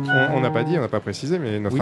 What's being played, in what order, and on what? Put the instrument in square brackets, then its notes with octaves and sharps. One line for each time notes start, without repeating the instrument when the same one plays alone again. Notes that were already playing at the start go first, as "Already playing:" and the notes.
Already playing: [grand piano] C#3
[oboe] F#5
[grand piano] D#3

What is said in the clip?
On n'a pas dit, on n'a pas précisé, mais notre Oui.